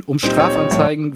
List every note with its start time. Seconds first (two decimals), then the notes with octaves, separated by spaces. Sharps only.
0.23 A#2 G3 C4 D#4 C5
0.40 C#5
0.56 C#5
0.71 A2 F3 C#5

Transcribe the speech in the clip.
um Strafanzeigen